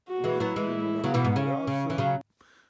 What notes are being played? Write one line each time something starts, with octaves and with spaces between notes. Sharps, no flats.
F#4
E3 G#3
F#3 B3 E4
E3 G#3
C#3 F#3 B3
B2 E3
G#2
C#3 C#4
C#3
E3
C#3 F#3